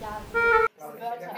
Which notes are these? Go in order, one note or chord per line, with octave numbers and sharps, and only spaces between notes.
A#4
A4